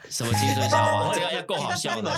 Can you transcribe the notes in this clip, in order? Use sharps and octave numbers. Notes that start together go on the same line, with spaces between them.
G#2 G#5
D4 D#5 A#5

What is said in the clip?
什么金孙笑话？这个要够好笑的。